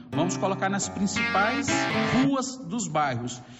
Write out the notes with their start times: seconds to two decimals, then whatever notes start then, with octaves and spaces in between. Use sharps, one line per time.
0.12 C3 D4
0.82 F#2
1.17 A#3
1.68 C3 G3 C#4 E4
1.90 D3 D#3 A3 C4